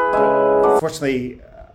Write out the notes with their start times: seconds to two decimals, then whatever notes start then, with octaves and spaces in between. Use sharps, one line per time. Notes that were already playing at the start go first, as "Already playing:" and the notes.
Already playing: E4 G#4 B4
0.13 C#3 G#3 E5 G#5
0.63 F#3 A3 D5 F#5